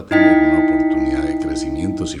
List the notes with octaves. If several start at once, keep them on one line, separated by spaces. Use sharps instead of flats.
D#4 E4 D#5 G5 B6